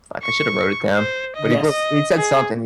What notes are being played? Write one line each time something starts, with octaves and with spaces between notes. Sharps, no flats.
C#6
C5
D#5
D#5
G#4